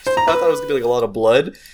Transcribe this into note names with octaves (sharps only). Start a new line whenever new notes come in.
C5
A#5
B4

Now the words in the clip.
I thought it was gonna be like a lot of blood.